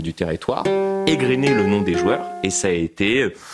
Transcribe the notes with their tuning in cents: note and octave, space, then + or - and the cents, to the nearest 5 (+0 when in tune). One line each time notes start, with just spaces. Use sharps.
G3 -15
G#4 +15
F4 +25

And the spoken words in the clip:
du territoire égrener le nom des joueurs et ça a été